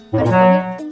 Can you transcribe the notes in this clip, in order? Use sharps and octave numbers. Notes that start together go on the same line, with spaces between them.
A2
F2
A#2
F#3